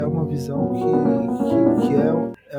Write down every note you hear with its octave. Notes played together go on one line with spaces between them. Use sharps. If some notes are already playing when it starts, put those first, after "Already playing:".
Already playing: F#2 C#3 F#3 A#3
C#4
A#2 F#3 B3
B3
F#4 A#4
B3 D4
A#3 C#4
A#3
B3
A#3 C#4
A#2 G3 C#4 E4
B3 D4
A#3
B3
A#3 C#4